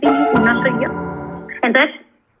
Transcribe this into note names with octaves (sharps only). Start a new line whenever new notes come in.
A4 F5 F#5 G#5 E6
F1 D2 B5 F6